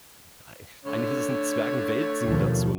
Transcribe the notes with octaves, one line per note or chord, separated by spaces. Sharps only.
D3 A3 C#5
D#2 B2 F3